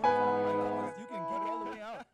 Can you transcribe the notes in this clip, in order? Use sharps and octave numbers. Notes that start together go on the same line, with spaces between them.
G#2 B3 B4 G#5
E4